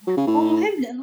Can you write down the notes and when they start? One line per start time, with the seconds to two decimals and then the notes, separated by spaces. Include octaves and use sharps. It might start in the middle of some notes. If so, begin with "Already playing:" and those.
0.07 F#3
0.17 C#3
0.27 A2